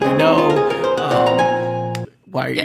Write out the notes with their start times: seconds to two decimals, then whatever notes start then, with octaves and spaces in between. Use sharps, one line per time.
0.01 D#2 C#3 G#3 C4 G#4
0.19 D#4
0.38 F4
0.50 A#4
0.56 G#4
0.70 A#4
0.84 C5
0.97 F#5
1.11 A#2 F3 C4 F#5
1.26 A#5
1.39 G#5